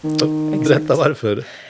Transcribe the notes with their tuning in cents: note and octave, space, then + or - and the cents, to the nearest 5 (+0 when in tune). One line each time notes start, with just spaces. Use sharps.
D#3 -15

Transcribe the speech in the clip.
Berätta varför.